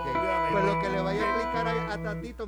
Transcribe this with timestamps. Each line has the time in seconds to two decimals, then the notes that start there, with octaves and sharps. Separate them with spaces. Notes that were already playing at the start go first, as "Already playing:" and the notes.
Already playing: B4
0.15 E4
0.50 E3
0.85 B3
1.19 E4 C5
1.42 B4
1.54 E3
1.66 A4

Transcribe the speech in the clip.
ok. obviamente. Pues lo que le vaya a que- aplicar a, a Tatito,